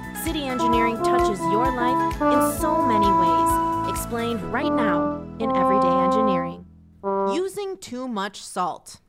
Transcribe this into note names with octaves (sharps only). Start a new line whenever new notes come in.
E4
F4
E4
E4
D4
E4
D4
C4
G3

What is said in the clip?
City engineering touches your life in so many ways, explained right now in Everyday Engineering. Using too much salt.